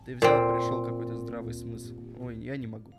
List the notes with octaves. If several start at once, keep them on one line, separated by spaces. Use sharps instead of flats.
A#2 C4